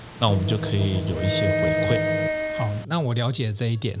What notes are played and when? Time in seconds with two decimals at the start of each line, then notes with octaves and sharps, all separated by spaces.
0.28 G#2 D#3 E3
1.19 D#4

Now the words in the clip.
那我们就可以有一些回馈。好，那我了解这一点。